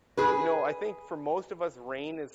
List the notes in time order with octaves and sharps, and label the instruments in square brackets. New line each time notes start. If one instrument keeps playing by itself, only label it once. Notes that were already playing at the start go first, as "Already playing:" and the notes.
[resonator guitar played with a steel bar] G#4 B4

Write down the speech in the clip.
You know, I think for most of us, rain is